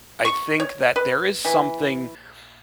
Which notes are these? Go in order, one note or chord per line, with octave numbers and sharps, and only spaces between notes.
C#6
C#5
B4
E3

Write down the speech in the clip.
I think that there is something